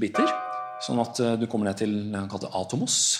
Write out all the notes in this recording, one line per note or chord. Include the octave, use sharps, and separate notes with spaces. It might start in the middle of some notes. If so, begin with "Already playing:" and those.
C5 D#5 F#5 D6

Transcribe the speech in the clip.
biter. Sånn at uh, du kommer ned til atomos,